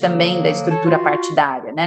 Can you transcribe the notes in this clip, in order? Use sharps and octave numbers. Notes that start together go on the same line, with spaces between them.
D3 F3 F#3 A#3
A4 C#5 A5
F4 F#4